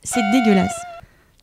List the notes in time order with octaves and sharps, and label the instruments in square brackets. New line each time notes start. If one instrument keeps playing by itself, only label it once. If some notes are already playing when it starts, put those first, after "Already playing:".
[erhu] F5 [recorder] F#5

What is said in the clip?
C'est dégueulasse.